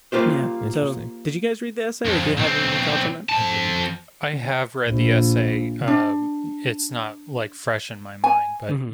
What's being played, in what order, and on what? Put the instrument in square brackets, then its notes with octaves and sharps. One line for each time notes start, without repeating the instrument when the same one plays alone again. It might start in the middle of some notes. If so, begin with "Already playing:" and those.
[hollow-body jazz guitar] A#3 F4 G4 C5
[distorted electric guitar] F2
B1 C4
F2 A5
[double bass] A#1
[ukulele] D4
G#5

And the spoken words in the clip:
Yeah. So, Interesting. did you guys read the essay or do you have any thoughts on that? I didn't. i have read the essay Hmm. um, it's not like fresh in my mind but Mhm.